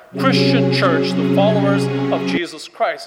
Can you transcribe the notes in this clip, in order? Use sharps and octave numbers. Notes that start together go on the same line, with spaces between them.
C3 F#3 C#4 G#4